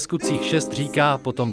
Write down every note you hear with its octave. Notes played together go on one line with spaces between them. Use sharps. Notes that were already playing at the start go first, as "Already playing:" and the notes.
G#3 C4 D#4 E4 G4